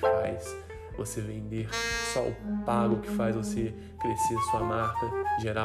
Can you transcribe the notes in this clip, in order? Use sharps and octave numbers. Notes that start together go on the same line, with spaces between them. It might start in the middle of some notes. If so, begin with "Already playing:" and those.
A4 C5 E5 G5
A#3
G#3
A5
A5
C#6
A5
F4
D6
A#5
G4
G#5